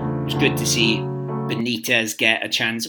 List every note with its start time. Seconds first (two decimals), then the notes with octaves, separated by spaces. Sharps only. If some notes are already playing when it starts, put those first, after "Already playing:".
Already playing: E2 C#3 F3 A3 D4
0.31 E2 C#3 F3 A3 D4
0.80 C#3 F#3 A3 C#4
1.28 C#3 F#3 A3 C#4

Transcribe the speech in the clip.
it was good to see Benitez get a chance.